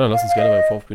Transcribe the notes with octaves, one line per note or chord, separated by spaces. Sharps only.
F5
F5
D#5